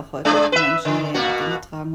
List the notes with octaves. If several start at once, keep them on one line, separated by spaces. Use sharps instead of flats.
G#3 D4
B4 E5
D3
B2 A#3 F#4